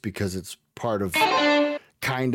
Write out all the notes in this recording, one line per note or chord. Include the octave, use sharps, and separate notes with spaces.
D#4
A4
F#4
C5
D4